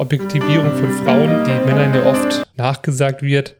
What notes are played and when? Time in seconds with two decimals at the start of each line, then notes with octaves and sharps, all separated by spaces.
0.19 G3
0.41 D4
0.62 C3
0.85 G3
1.06 A#3
1.27 D#4
1.49 C4
1.71 G#3
1.93 C4
2.14 D4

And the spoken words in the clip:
Objektivierung von Frauen, die Männern ja oft nachgesagt wird.